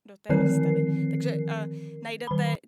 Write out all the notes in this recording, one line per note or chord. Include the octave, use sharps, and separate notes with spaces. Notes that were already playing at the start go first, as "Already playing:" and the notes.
D3 D#3 F3 C4 A#4 C7
D#3 B5